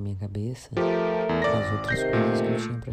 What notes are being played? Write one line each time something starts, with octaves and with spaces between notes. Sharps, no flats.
F3 A3 G4 A4 A#4
E2
G#1 D5 A#6
C3 D#3 G6 A#6 C7
A#2 A3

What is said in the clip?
minha cabeça as outras coisas que eu tinha para